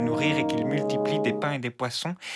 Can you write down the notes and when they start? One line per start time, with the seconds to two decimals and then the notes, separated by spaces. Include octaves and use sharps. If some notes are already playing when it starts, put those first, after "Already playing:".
Already playing: F#2 D#3 A#3
0.61 D#2 C#3 G#3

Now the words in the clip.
nourrir et qu'il multiplie des pains et des poissons.